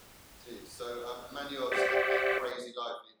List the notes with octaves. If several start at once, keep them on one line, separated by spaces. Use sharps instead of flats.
G4 C5 D5 E5 F#5